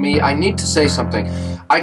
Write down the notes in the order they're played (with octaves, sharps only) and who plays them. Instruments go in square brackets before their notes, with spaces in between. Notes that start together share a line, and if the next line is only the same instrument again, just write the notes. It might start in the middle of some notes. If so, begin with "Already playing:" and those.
Already playing: [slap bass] G3
F2 C3
F2 C3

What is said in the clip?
me. I need to say something. I